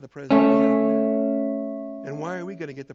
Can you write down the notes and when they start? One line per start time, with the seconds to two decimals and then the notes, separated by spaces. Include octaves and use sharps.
0.31 A3 C#4